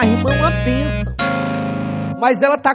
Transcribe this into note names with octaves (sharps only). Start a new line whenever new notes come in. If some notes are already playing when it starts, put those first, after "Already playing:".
F#2 D#4
B1 G#3 D#5 G#6
D#2 G#2 C4 C#5 F5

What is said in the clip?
a irmã é uma bênção. Mas ela está